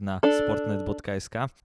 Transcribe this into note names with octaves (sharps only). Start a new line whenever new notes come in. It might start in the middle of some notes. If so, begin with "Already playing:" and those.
D4 A4